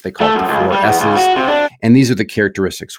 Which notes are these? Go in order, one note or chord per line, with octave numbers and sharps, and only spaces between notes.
A3
F#2
C#2
G3
E2
C#2
F#4
C3
D4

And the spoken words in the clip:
They call it the four S's. And these are the characteristics.